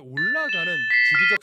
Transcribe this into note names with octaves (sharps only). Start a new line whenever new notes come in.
A6
E7 G7
B6 C7
F6 B6 D#7